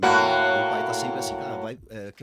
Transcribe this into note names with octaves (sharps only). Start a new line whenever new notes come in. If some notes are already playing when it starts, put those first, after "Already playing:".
A2 A#3 F#4